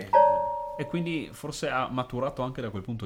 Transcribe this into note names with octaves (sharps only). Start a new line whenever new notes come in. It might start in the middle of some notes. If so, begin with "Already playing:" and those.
C#5 D5 A5 A#5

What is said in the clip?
eh. e quindi forse ha maturato anche da quel punto